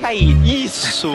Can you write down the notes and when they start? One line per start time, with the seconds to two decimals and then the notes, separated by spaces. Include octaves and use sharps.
0.21 D2